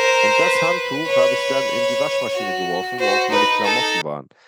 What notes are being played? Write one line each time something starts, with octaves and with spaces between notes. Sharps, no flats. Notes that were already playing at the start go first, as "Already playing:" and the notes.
Already playing: A#4 C5
B4
C#5
F#4
F#4 C5
D#4 B4
A4